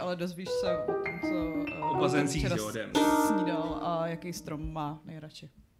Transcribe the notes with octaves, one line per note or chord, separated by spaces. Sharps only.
B4
D#5
G4
C7
D#4
D4
E7
A#5
F#4
C#3
D4 D#4 A#4